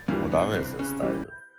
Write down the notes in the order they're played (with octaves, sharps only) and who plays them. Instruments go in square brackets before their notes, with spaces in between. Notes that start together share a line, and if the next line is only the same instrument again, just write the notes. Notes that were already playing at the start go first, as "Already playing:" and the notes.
[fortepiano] G2 E3 G3 [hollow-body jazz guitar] A#2 A#3
[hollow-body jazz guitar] B2 B3
C3 C4
C#3 C#4
[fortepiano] E3 G3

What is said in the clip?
う。もうダメですよ、スタイフ。